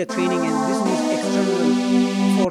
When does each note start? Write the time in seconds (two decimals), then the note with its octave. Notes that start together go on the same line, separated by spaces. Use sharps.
0.09 A3 C4
0.46 A3 C4
0.85 B3 D#4
1.23 G3 B3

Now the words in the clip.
a training and this needs external for